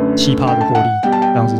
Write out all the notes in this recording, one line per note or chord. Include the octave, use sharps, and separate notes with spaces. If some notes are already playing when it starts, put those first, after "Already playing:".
Already playing: F#2 D3 A3 B4
G5
A5
F#5
B2 G3 G5
A5
G5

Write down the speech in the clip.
七趴的获利这样子。